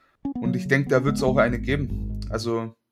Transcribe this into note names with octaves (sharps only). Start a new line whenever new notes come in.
C#4
B3
C#3 F#3 A#3
C#3
C#3 B3
C#4
G#1 G#3 B3
C#4
G#1 G#3 B3
G#1
F#2
G#1
G#2
G#2